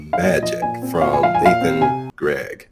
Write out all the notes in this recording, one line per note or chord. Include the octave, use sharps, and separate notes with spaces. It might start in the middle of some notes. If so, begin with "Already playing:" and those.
F5
A#2 D#5
F3 D#5
A#2 G#5
C4
A#2 F5
G#5
F3 F5
G#5
A#2 F5
C4
C3 G#5